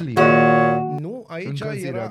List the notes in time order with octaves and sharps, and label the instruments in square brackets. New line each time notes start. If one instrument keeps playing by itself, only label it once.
[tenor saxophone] A#2 [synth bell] D#3 A#3 [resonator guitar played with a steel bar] F#4 [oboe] C#5